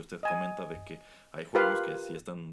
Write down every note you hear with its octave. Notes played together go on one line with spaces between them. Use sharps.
D#5 G#5
F4 G4 A#4 B4 F5